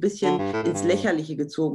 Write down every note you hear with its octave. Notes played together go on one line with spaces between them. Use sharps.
D3
G2
A2
A2
G2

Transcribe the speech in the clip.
bisschen ins Lächerliche gezogen.